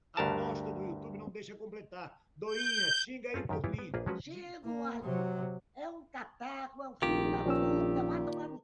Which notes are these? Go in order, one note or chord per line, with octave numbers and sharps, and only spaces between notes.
D2 G2 A#4 A5
G6
C4 C#4 F4 G#4 A4
F#2 D#3 G4
E3 B3 E4 F4 G4 C#5
B3
A#1 A#3 F4 G#4 A#4 B4
F3 F#3 G#3 C#4 F#4 B4
A#3
C3 F#3
F1 A#1 D#3 F4 G4
A#2 F3 C#4 E6